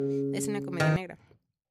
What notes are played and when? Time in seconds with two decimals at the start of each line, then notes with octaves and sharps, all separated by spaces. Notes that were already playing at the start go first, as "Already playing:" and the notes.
Already playing: C#3
0.80 D#3